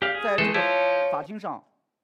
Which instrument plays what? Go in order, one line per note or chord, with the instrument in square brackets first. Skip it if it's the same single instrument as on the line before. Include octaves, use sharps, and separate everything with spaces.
[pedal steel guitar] G4 D5 F5
G#4
[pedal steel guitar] E3 G#3 [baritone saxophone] A3 [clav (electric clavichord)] A4 C5
[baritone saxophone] F3 [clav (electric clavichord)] E4 [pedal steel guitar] C#5